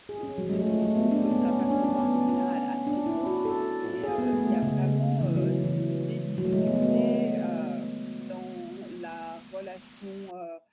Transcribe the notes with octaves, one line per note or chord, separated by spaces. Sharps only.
G#4
C#4
F#3
G#3
A3
A3
A3
B3
D4
C#4
B3
C#4
C#4
D4
C#4
B3
B3
C#4
D4
E4
F#4
A4
G#4
B3
A3
G#3
C#3
E3
F#3
E3
F#3
A3
G#3
B3
A3
B3